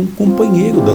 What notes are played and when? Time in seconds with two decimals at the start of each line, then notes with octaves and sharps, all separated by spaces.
0.25 C4 F4
0.60 E3
0.73 C4 D4 E4 F4 G4 G#4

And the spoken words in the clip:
um companheiro da